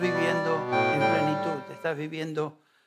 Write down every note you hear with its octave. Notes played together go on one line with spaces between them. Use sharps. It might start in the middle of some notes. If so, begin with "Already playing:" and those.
Already playing: B2 D5
G3
B2
A2 G5
G3 G5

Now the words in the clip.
viviendo en plenitud, estás viviendo